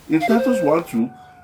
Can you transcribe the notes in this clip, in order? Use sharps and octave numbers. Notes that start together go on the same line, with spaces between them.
F5
G4
C5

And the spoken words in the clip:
In Titus 1 2,